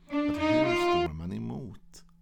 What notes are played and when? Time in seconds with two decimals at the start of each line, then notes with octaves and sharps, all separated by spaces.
0.11 D4
0.39 D#4
0.67 F4